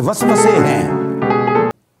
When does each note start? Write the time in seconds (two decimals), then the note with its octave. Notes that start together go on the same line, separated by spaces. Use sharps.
0.20 B2 G#3 G4
0.29 G#4
0.38 A4
0.46 G#4
0.54 D3 F3 A3 F#4
0.88 C#3 F#3 A3
1.22 B2 G#3 G4
1.30 G#4
1.47 G#4
1.55 A#2 F3 A4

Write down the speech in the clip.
وسوسے ہیں۔